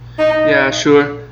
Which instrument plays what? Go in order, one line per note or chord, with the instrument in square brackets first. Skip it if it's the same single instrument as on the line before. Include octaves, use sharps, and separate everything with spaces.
[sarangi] D#4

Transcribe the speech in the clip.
Yeah, sure,